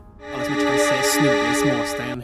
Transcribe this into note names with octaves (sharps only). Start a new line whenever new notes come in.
D4 G#4 D5 A#6 B6